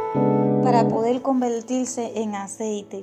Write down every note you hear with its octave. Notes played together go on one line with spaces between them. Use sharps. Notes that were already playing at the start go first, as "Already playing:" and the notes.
Already playing: A4
C#3 G#3 B3 D4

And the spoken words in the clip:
para poder convertirse en aceite.